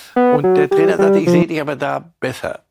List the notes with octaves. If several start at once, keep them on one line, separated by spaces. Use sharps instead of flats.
B3
F#3
G3
G3
F3